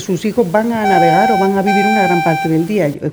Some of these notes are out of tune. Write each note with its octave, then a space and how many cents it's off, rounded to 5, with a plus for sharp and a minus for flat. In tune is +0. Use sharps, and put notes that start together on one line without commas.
G5 -30
G5 +0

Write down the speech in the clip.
sus hijos van a navegar o van a vivir una gran parte del día. Yo,